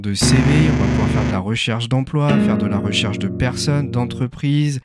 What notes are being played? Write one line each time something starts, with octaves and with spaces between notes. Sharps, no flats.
D2 B2
F#2 A#2 G#3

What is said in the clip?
de CV, on va pouvoir faire de la recherche d'emploi, faire de la recherche de personnes, d'entreprises,